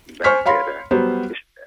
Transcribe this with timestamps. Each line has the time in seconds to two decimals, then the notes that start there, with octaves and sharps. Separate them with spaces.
0.24 C5 G#5 C#6 F6 B6
0.46 C#5 F5 B5 C6
0.91 F#3 G3 B3 C5